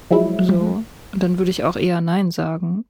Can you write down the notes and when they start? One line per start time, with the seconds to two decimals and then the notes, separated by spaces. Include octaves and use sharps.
0.11 F3 F#3 G#3 E4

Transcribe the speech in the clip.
So. Mhm. Und dann würde ich auch eher Nein sagen.